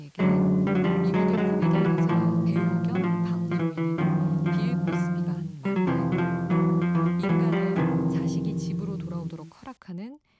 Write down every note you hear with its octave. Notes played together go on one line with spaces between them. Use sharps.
F#2 D3 F#3 G#3
G3
F#3
F3 G3
F#3 G#3
A3
F#3 G#3
E3 F#3
G3
E3 F#3
E3
A2 E3 F3
F3
F#3
F3
F3
E3
E3
F#2 D#3 F3
F3
E3
F3
G3
F#3
F2 C3 E3 F3
F#3
F3
E3 F#3
F3
E3
F3
G3
E3 F#3
F3 G3
F2 C3 D#3 E3 F#3